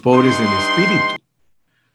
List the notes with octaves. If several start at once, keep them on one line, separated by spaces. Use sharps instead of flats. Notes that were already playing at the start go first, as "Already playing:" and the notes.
G2 A3 D#4 C6